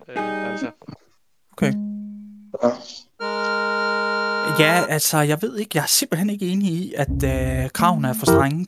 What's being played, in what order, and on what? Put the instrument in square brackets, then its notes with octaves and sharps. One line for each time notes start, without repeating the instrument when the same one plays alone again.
[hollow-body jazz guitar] G3 G#4 [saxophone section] D#4
[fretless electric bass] G#3
[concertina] G#3 A#4 F6
[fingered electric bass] E1 C2 C#4
A3
[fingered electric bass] F#2 E3 F3 [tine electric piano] E4 G4 A#4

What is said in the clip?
Øh, altså, Ja, altså, jeg ved ikke. Jeg er simpelthen ikke enig i, at øh, kravene er for strenge.